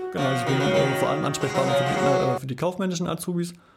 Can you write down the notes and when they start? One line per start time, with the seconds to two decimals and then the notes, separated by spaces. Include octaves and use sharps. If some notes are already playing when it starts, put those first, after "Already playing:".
Already playing: F#4
0.17 F3 F#4
0.46 D#3 F#4
0.60 C#3
0.74 D#3
1.41 G#3
1.55 F#3
1.66 F3 G#4
1.86 G#3
1.96 F#3 F#4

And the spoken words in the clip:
Genau, also ich bin äh, vor allem Ansprechpartner für die, äh, für die kaufmännischen Azubis,